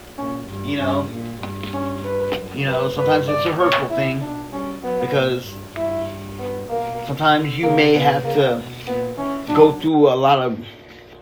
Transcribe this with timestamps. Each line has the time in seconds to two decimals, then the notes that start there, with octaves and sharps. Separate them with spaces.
0.18 A#2 C#4
0.49 G2
0.80 G2 C#4
1.11 A#2
1.42 G2
1.74 C#4
2.04 B4
2.35 F#2
2.67 B4
2.97 G2 B4
3.28 D5
3.59 A#2 C#5
3.90 B2 E4
4.21 B2 D4
4.53 G3 C#4
4.83 F#3 B3
5.14 A#2
5.45 G2
5.76 G2 E4
6.39 B3
6.69 B2 A#3
7.31 D3
7.63 C#3 A#3
7.94 B2 B3
8.24 C#3 A#3
8.56 B2
8.87 A#2 B3
9.18 E3 C#4
9.49 F#3 D4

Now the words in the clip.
You know, you know, sometimes it's a hurtful thing because sometimes you may have to go through a lot of